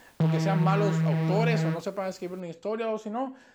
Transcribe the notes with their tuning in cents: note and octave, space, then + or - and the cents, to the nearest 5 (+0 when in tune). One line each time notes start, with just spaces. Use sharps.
E3 -45